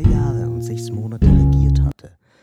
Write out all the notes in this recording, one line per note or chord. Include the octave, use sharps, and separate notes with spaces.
A#2
C#2 C#4